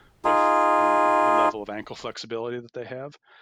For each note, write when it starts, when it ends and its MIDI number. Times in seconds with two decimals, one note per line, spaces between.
0.25 1.49 63
0.25 1.49 65
0.25 1.49 68